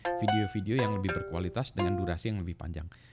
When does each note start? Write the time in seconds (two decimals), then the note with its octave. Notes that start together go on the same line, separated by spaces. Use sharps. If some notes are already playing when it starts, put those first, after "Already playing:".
0.05 F3
0.28 F#5
0.79 B3
1.09 G3
1.79 F4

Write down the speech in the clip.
video-video yang lebih berkualitas dengan durasi yang lebih panjang.